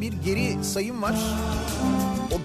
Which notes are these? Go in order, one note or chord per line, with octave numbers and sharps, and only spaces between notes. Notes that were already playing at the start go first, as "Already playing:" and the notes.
Already playing: F2 C3
D3 G3
D2 C3 F3 A3
G3 C4